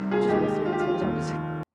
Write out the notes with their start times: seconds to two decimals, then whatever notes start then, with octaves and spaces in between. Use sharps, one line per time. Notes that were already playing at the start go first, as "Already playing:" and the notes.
Already playing: C2 C3 D#3 G3
0.11 F4 G#4
0.29 D#2 D#3 G#3 D#4 G4
0.65 F4
0.72 G4
0.80 F4
1.01 F1 D#2 D#3